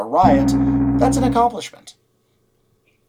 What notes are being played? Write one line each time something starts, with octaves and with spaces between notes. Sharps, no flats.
B1 G#3 C4 C#4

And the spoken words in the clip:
riot, that's an accomplishment.